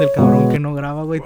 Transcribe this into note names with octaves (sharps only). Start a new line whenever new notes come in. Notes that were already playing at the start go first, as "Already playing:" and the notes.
Already playing: C#5
B2 G#3 B3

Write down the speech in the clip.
el cabrón que no graba, güey.